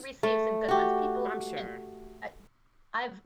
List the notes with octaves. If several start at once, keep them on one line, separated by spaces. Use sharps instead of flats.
A3
F#4 G4